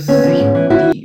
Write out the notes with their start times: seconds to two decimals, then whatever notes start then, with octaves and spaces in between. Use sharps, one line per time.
0.08 D#2 B3 C#4
0.24 D3 F3
0.39 G#2
0.55 E3
0.70 E4 F#4